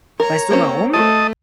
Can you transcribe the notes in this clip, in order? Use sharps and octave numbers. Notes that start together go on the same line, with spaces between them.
A#4 C#5 A#5
A#3 C4 C#4
A3 A4 D#5 A5 D#6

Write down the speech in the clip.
Weißt du warum?